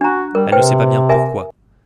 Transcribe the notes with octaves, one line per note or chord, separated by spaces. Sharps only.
D4 F#4 A#5
G3 A#4
C3 B4 C5 G5
A#4 E5 G#5